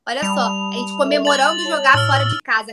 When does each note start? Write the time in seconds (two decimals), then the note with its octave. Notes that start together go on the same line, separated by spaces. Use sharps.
0.22 G3 A5 B5 D#6 F7
1.02 A4 A#4 E5
1.25 C6 A6 F#7
1.65 C#5 A5
1.94 A2 E6 F6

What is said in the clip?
Olha só, a gente comemorando jogar fora de casa.